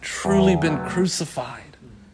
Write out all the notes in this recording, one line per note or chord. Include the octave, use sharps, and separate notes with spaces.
E2
C3 F#3 A3